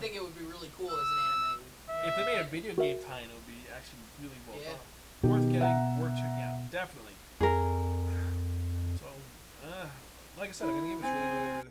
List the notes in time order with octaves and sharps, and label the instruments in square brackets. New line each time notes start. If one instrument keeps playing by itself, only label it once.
[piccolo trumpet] E6
E5
[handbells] F#4 A#4 E5
[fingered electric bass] B2 [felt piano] D#3 G4
[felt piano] E5 F#5 A#5
[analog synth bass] F2 [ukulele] G#4 A#4
[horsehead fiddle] E4
C4 G#5